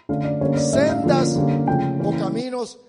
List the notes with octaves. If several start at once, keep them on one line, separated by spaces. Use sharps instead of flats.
D3 A3 C#4 F5
D5
D3 G3 A#3 C#4 C#5
D5
A2 G3 C#4 E5
F5
D3 F3 A#3 C#4
D3 G3 A#3 C#4
C#3 F3 A3 C#4 G5
E3 A#3 C#4